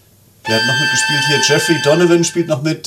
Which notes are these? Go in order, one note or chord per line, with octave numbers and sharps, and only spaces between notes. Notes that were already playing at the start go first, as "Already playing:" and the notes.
A5 G6